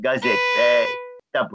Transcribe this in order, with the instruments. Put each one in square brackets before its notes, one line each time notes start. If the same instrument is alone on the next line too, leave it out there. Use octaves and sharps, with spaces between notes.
[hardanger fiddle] B4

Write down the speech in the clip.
gazete, kitap